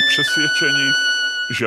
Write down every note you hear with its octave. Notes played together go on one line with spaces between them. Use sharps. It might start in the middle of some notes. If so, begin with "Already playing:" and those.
Already playing: A6
F#6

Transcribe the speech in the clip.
přesvědčeni, že